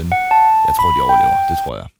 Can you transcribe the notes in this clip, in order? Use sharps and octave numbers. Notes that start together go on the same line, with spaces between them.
F#5
A5
B5
G5